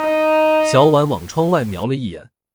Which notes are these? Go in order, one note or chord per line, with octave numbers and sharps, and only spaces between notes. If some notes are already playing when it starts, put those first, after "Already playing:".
Already playing: D#4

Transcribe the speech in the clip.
小婉往窗外瞄了一眼，